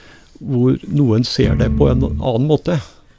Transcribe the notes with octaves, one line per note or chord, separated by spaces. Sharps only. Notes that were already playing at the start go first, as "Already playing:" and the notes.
D#1 C#2 A3